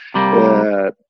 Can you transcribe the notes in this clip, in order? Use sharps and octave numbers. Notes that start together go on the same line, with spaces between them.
C3 G3 A3 A#3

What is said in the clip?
é,